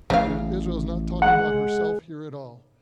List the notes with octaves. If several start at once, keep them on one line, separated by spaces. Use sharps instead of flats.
A1 C#3 F5
G#3 F#5